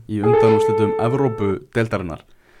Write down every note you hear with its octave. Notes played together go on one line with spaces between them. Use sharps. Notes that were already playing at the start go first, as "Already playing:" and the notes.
G#4
A4